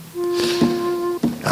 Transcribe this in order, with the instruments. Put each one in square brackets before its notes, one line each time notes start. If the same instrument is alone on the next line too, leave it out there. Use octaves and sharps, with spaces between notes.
[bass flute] F4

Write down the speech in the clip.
Ja,